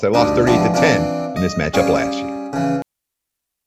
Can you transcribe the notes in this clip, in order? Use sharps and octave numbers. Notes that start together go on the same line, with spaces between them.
D2 G2 D4 D#4
F3 G3 G#3 B3 D4 E4
E3 C4 D4 E4 F4
D#5
G3 C#4 G#4 F5 G5
C#3 E3